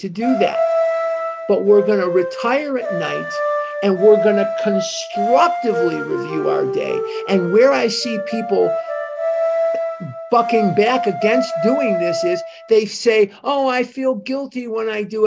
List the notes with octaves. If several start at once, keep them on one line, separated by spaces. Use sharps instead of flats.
F5
E5
F5
E5
C5
E5
D5
E5
F5
A#4
A#4
F4
G4
A4
A4
A#4
D5
F5
E5
D5
E5
F5
F5
E5
E5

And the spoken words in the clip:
to do that. But we're going to retire at night and we're going to constructively review our day. And where I see people bucking back against doing this is they say, Oh, I feel guilty when I do